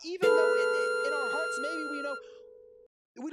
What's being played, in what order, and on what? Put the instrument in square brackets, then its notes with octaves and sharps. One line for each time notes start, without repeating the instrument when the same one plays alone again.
[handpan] G#4 A4 B4 [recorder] F6